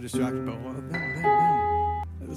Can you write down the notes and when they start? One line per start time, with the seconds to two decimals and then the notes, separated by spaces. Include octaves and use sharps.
0.13 C3
0.94 B6
1.24 G#4